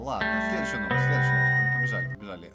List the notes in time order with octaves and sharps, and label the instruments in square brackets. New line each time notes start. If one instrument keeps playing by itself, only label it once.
[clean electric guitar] G3 [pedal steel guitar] A3
[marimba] C3 [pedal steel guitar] B3 B4 [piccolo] A#6